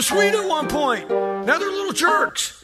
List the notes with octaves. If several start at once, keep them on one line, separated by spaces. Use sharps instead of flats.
G3 G4 C#5 F5 G#5
F3 D#4 G4 C5
G3 G4 A#4 F5
D#4 G#4 C#5
C#4 G#4 D#5 A#5